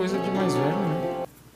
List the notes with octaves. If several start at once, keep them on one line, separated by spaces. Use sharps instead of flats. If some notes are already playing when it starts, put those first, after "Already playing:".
Already playing: A3
B2
C#4
B2
D4
F#3
A3 C#4
C3
C3
F3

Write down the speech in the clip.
coisa de mais velho, né?